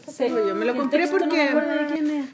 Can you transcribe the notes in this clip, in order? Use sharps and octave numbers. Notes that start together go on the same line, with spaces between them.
E4
D#4
D4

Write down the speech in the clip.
Ese Sí. tengo yo. Me lo El compré porque. No me acuerdo de quién es.